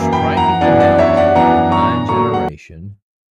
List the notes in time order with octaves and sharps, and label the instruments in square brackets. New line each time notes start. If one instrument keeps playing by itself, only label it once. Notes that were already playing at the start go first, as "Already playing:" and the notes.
Already playing: [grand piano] F#2 E3 A#3 E4
G5 B5
F#5 A#5
F#2 E3 B3 D4 D5 F#5
D5 F#5
C#5 E5
D5 F#5
F#2 E3 B3 D4 F#5 A#5
A#5 C#6
D3 F#3 A#3 A#5 C#6
F#5